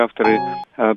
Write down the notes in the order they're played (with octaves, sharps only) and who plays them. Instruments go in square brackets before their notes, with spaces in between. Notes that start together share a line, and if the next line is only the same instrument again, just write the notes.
[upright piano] C3 F#3 G#5